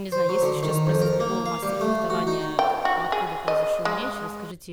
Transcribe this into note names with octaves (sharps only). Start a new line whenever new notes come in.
C5
F#3
D3
D#3
F2
A#4
A#3
F5
G3
A3
F#4
D#4
G5
F#4
G#4
D#5
G#3